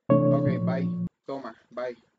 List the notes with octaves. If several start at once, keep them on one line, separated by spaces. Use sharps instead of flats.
C3 E3 A3 D4 C#5
A#2 F3